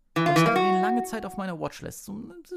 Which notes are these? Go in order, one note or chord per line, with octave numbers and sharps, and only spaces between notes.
E3
F4
E3
A#3
F#4